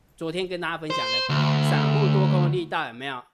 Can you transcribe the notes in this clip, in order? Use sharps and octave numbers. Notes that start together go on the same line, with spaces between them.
C5
D2